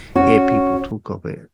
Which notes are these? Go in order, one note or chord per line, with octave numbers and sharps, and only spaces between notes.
C#4 F#4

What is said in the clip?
hear people talk of it.